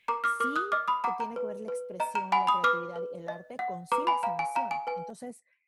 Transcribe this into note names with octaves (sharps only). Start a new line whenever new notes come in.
A#4 A#5 D6
D6 F6
A#4 D6 F6
D#6 F#6
D#5 D6 F6
B5 D#6
F#5 A#5 D6
A#5
B4
B4
D#5 A#5
A#5
F#5 G#5 B5
B5 D#6
B4 D6 F6
B4
D#5
F#5
B4 A#5 D6
G#5 B5
F5 A#5
G#5
F5 A#5
G#5
B4 G#5